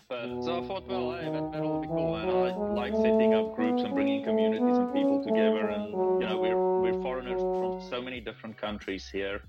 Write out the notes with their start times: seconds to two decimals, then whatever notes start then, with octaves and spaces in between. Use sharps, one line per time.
0.20 B2
0.87 B2
1.22 D#3
1.55 D#3
1.89 E3
2.23 F#3
2.56 G#3
2.90 A3
3.58 B3
3.91 C#4
4.24 A3
4.59 B3
4.92 C#4
5.26 A3
5.59 G#3
5.93 F#3
6.26 F#3
7.27 F#3